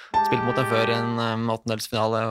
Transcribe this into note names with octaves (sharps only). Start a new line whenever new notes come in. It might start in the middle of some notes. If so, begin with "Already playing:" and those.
G#3 G4 A5